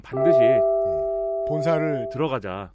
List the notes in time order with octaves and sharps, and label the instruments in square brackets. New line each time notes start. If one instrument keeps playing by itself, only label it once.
[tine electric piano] G4 E5